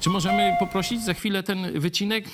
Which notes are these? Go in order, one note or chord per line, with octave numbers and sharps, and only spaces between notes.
C#6
F5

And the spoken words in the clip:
Czy możemy poprosić za chwilę ten wycinek?